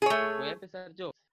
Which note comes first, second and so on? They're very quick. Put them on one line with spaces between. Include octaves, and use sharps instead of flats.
G#4 C#5 A3